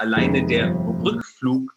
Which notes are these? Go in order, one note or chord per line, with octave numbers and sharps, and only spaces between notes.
F2 C3 D#3 G#3 B3
G1 F2 C3 F3
A#2 F#3 A#3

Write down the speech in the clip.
alleine der Rückflug